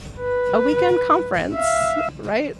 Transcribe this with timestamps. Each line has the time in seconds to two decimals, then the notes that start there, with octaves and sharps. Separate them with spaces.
0.20 B4
1.53 E5 F5